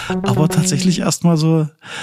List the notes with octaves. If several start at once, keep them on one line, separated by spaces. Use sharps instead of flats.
F#3
G3
F#3
F#3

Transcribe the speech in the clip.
aber tatsächlich erstmal so,